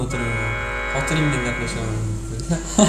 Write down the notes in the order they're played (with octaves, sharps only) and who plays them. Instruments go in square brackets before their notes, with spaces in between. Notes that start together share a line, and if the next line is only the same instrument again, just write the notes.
[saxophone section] G2 B2 G#3 C#5